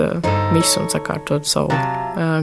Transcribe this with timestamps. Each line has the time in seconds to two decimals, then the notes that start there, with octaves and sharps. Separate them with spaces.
0.24 G2 D3 D#4 A4 C5
0.60 C#5
1.70 C3 F#3 F4 A5